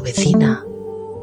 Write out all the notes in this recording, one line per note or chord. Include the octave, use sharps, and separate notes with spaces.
G3
D3
A3